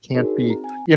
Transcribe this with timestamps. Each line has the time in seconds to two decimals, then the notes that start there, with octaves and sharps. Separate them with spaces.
0.15 D4 D#4 F#4 G#4 A#4 C#5
0.46 C4 A#5
0.64 G#5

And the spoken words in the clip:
can't be, you